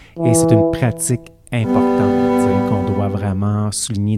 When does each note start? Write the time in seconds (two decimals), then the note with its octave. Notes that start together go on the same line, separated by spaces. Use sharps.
0.19 E3
1.63 G3 B3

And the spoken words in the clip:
et c'est une pratique importante qu'on doit vraiment souligner.